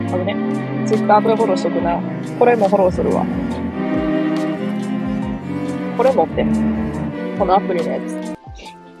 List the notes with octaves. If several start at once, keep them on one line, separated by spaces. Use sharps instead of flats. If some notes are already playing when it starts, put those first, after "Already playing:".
Already playing: G#2 F3 A#3 C#4 F4
C3 F3 A3 D4 G4
C#3 F3 G#3 C#4 E4
C3 D#3 F#3 B3
E2 B2 F#3 A#3 C#4
E3 G3 C4 D#4 G4
C3 F3 G#3 C4
F#2 C#3 F#3 B3 D4
D#2 D3 F3 A3
F#3 A#3 D4 F#4 B4
F#3 A#3 D#4